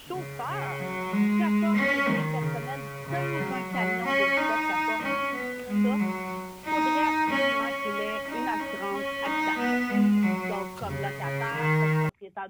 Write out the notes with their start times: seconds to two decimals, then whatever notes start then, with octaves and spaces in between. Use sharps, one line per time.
0.13 C#3
0.46 C#3
0.79 F#3
1.11 G#3
1.76 C#4
2.09 D#3
2.41 C#3
3.07 C#3
3.39 F#3
3.71 F#3
4.05 C#4
4.37 D#4
5.02 C#4
5.34 B3
5.67 G#3
6.00 F#3
6.65 D#4
7.30 C#4
7.62 C#4
8.28 D#4
8.60 C#4
8.92 C#4
9.25 D#4
9.58 B3
9.90 G#3
10.23 F#3
10.88 C#3
11.20 C#3
11.53 D#3